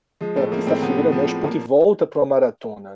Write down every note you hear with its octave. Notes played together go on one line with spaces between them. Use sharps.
F3 G#3
A2 A3
F3 A#3
A2 C4
F3 B3
A2
F3
A2
F3 A#3